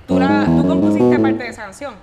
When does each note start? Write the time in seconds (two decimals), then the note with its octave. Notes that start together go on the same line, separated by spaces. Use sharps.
0.10 F#2
0.28 G#2
0.46 E2
0.63 F#2
0.81 G#2
0.99 B2
1.17 A2